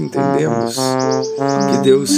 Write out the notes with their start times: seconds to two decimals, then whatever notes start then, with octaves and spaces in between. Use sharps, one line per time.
0.15 C#3
0.45 A#2
0.76 C3
1.38 C#3